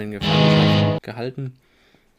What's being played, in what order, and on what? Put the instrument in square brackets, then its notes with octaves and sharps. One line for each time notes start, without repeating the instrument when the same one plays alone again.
[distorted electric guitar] G#2 E4 [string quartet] D#3 G#3 B3